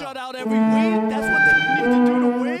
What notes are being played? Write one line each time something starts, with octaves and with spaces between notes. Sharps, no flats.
A3
G5
B3